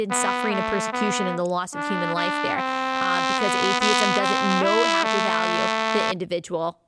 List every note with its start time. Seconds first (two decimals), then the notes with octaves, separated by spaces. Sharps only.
0.11 B3
0.51 A3
0.92 B3
1.74 D4
2.16 D4
2.56 C4
3.39 B3
3.80 B3
4.21 C4
4.63 E4
5.03 A3